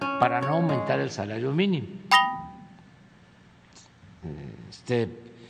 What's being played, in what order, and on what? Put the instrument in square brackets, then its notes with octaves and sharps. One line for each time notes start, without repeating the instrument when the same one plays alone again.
[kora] C#4
C#5
G#3
[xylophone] G5 B5 D#6 A#6 F7 G7